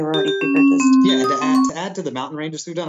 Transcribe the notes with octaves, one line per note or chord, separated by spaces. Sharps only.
G4
G4
C#4
C#4
C4
G4
D#6
C4
C#6